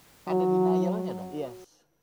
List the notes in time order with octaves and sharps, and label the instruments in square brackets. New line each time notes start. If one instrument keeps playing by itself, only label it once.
[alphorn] F#3